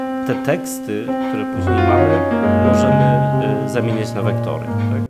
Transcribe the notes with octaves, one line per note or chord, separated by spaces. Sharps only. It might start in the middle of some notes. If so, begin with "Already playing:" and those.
Already playing: C4
C4
F#2
F#4
F4
D#4
C#4
D#4
C#4
A#3
F#2 G#3
G#3
C#3 G#3
C3
A#2
A#2
G#2 A#3